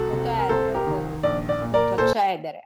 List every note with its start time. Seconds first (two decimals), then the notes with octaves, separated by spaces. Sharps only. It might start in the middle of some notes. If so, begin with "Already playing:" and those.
Already playing: C2 F#4 A4
0.12 C3
0.38 A#4
0.49 C2 A4 C5
0.74 G4 A#4
0.87 D#3
1.23 A#1 D5
1.49 D5
1.61 A#2
1.74 A#4 D5
1.98 A#2 A4 C5